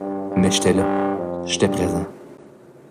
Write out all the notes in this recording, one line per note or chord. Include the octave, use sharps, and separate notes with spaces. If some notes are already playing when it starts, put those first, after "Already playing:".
Already playing: G2
G2
G2
F2
G2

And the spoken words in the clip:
Mais j'étais là. J'étais présent.